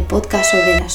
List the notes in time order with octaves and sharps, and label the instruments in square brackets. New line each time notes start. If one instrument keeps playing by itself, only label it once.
[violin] E5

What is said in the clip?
podcast sobre las